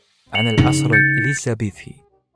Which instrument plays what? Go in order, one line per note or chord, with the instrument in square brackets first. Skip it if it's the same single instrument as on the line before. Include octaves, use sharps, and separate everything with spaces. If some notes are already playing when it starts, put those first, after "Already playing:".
[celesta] C#7 F7 F#7
[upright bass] C#3 D#4
[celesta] G6 A6 C#7